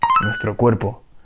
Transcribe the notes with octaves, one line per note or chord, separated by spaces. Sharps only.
A#5
C6
E6
F#6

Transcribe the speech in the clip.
nuestro cuerpo